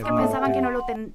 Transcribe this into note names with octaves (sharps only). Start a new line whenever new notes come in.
A#3 D4 D#5 G#5 C#6 D#6
A4 C#5 E5 A5
G4 E5 F#5 G#5
C6
F#5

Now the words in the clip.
que no pensaban que no lo, ten-